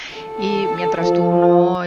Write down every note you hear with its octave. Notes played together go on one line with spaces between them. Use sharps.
A4
F3